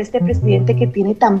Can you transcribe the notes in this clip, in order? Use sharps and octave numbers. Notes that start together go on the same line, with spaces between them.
F3
F2
B2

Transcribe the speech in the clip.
este presidente que tiene tan